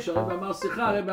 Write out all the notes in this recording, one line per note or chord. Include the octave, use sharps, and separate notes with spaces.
A2
F4
C5
B1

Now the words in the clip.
שהרבה אמר שיחה, הרבה